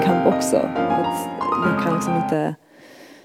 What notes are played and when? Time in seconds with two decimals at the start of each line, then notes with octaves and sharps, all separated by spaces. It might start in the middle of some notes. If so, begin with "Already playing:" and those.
Already playing: F2 C3 D#3 A#3 G5
0.09 F5
0.32 D#5
0.75 G2 F3 A#3 C#4 F5
0.90 G#5
1.04 A#5
1.41 C6
1.52 D#6
1.62 F2 C#3 G#3 C#4 F6
1.77 D#6
1.92 D#6
2.07 G5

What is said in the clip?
kamp också. Och att jag kan liksom inte...